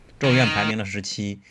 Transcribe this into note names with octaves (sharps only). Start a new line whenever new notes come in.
D#3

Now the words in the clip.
《咒怨》排名了十七，